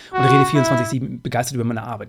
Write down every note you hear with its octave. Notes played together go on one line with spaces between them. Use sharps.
F#4
E4